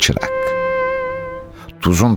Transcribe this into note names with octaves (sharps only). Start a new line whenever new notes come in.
C5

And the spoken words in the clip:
çırak. Tuzun